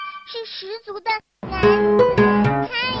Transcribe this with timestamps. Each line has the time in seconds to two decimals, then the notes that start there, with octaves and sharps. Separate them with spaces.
1.63 G#3
1.99 B4
2.18 G#3
2.44 C#3